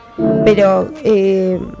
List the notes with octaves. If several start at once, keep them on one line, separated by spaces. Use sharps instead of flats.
D#2 C#3 F#3 A3 E4